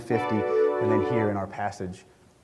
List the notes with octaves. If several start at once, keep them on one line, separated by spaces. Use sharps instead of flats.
D4 F#4 A4 B4 D5